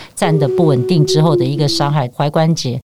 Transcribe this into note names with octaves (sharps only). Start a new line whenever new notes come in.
G#4
G4
F#4
F4
E4
E4
E4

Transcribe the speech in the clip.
站的不稳定之后的一个伤害，踝关节。